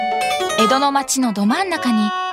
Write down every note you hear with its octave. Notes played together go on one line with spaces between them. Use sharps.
C5
D5
F#4
D#5
G#4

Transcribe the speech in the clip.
江戸の町のど真ん中に